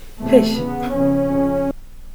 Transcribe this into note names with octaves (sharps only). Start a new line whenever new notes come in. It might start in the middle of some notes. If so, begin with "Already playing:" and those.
E2 C3 A3
E2 C#3 B3
F2 C#3 C#4
F2 C#3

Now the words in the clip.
Pech.